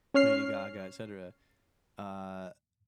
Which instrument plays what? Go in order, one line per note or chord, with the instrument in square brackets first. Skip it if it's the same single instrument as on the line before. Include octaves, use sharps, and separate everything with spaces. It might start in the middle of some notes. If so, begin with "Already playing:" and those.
[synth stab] C#4 C#5 F6 C7